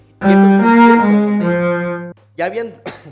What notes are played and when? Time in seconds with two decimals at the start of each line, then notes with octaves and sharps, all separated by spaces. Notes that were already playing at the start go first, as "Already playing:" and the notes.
0.21 G3
0.62 A#3
1.02 G#3
1.42 F3